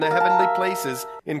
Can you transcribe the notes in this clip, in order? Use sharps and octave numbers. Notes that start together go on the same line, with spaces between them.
A#4
F5
A5
A#5
E5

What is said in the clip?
the heavenly places in